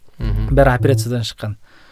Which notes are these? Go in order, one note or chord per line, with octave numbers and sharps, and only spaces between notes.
F#1
G1
A2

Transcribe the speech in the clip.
Мхм. Бәрі операциядан шыққан.